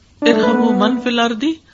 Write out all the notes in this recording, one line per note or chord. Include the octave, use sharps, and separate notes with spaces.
D4
A3
B4
B3